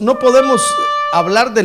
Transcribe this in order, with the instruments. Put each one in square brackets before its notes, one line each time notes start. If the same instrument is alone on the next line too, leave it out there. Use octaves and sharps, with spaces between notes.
[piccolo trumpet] D5